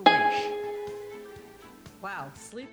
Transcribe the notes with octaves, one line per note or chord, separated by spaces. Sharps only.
G#4 G#5